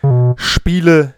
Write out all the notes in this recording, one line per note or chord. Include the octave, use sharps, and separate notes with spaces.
C#3
B2